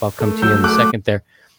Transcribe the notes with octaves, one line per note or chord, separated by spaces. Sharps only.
A3
F#3 E6 G6
A3 D6 F#6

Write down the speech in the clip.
I'll come to you in a second there."